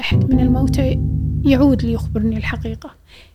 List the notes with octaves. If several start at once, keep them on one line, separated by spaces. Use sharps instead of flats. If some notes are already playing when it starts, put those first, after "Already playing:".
G2 B2 F#3
G#1 D2 C4